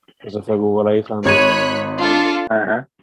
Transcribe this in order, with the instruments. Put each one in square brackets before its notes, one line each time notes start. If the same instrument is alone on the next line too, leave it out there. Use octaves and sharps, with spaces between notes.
[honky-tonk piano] G#1 G#6 D#7 [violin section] C#5 B5 F#6
[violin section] D4 F4 A4